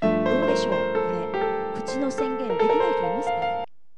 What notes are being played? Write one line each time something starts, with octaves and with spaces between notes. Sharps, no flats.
G2 F3 A3 E5
C5
C5
A#4
C5
A4
G4
A4
C5
A4
A#4
A4
A#4
C5
F5
F5
F5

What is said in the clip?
どうでしょうこれ。口の宣言できない人いますか？